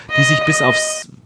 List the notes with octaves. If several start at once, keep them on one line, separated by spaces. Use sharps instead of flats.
D#5
D#5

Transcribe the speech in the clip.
die sich bis aufs